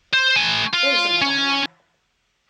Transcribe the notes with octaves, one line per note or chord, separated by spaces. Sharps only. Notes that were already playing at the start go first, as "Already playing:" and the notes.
C5
A3 G#5
F4
C#4